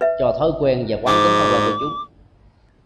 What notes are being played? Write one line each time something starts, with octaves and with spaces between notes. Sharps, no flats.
B4 E5
G#2 D6